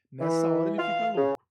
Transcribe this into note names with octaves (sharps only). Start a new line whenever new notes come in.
E3
F5
C#3